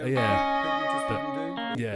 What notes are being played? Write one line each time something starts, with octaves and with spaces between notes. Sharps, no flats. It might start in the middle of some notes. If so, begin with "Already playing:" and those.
C#4 D#5
A#3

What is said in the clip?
Yeah, people just But- wouldn't do. But he yeah.